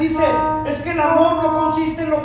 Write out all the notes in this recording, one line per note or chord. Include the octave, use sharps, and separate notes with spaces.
D#4
E4
D#4